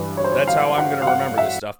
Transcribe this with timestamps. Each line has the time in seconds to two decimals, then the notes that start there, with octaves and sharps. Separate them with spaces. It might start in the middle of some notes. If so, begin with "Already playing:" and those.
Already playing: G2 E3 B4
0.17 C#5
0.24 C5
0.32 C#5
0.48 F5
0.78 F#5
1.02 F5
1.07 F#5
1.38 E5